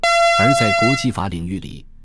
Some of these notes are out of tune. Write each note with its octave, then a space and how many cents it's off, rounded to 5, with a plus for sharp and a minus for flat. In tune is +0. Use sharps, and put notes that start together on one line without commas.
F5 -45